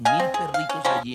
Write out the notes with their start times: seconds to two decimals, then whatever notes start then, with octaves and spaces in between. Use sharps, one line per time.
0.05 D#5 F5 G#5
0.20 C4
0.34 G#4
0.54 F5
0.69 C#4
0.85 F3 G3 G#3 C#4